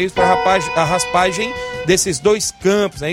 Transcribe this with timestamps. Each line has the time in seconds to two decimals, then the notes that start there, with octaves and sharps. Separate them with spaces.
0.17 A#4 B4 F#5 A#5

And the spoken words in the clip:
Isso para a raspagem desses dois campos, né?